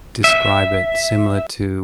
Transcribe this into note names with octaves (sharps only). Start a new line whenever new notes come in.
E5